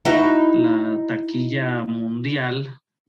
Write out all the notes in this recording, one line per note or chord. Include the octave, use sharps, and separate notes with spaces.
D#4 E4 F#4